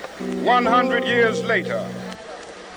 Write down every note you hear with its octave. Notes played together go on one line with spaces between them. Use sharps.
F#3 B3 E4 G4
C4
B2 F#3 A#3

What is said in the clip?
100 years later,